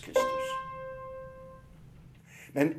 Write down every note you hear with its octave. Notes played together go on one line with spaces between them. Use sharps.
C5 C6